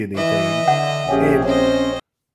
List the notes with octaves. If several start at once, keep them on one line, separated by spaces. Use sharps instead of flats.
E3 D#5 E5
D3 F#5
A#1 C#4 G4 G#4
C4 C#4 C5 D#5